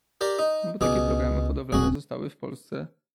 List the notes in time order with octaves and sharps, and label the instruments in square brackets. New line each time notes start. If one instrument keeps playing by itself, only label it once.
[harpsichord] G4 A#4 D5
D#4
[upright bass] C#2 [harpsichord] B2 G#4 D6
[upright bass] D#1 C4 [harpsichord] F#4 G#4